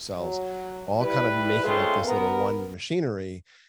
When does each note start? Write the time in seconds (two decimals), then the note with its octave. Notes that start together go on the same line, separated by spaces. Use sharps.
0.17 F#3
0.98 G3 E4 B4
1.64 C#3 G#3 A3 C4 F4 G#4
2.04 B3 A#4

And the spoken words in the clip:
cells, all kind of making up this little one machinery.